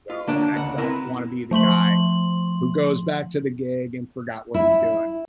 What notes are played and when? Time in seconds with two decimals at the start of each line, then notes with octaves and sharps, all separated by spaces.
0.10 F4
0.27 D3 A#3 C#4 D4
0.54 C#2 F#5
0.78 C4 E4 A#4 B4
1.51 F3 A3 C6 F#7
4.54 E4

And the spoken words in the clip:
go, and I don't want to be the guy who goes back to the gig and forgot what he's doing,